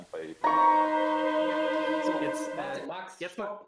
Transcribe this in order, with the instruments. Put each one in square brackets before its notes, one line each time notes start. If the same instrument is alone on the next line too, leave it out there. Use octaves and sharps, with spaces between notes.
[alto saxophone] D#4 [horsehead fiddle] B4 C5 [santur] A#5 C#6